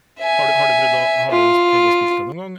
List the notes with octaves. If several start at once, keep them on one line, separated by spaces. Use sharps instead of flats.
E5 G#5
F4